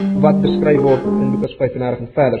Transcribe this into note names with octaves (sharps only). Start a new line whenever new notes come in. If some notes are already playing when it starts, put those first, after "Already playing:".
Already playing: G3
G3
F4
G#4
G#3